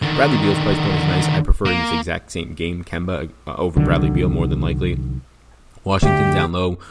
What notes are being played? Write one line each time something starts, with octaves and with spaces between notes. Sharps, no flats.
D3 D#3
A#3
C2 D3 D#3 F#3
D2 G4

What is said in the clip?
Bradley Beal's price point is nice. I prefer in this exact same game Kemba uh, over Bradley Beal more than likely. Washington down low.